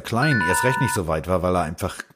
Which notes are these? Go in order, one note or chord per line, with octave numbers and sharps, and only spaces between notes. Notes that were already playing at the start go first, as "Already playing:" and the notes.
F#6
A6
B5
A#5